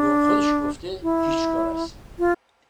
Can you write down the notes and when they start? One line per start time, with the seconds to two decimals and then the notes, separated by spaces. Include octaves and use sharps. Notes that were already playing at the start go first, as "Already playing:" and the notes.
Already playing: D4
1.03 E4
2.19 F4